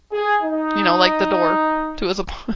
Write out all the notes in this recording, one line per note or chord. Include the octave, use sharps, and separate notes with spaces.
G#4
D#4